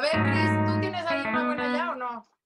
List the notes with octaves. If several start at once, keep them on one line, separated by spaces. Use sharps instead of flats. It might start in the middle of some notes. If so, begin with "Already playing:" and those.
G#2 F#3 A3 D#4
C#4
D#4
C#4
A3
B3
B3